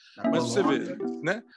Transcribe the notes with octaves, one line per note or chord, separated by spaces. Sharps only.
A#3 C#4 E4 E5
A#3 C#4 E4
B3 E4 G4